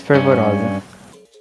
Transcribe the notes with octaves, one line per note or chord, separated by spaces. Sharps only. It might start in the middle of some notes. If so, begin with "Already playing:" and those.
G2 C#4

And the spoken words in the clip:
fervorosa.